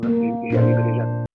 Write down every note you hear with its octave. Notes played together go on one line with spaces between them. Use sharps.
A#3
A#2 D4 C5